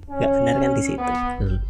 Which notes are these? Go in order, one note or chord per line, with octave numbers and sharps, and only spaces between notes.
C#4
B3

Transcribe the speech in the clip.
enggak benar kan di situ. Betul.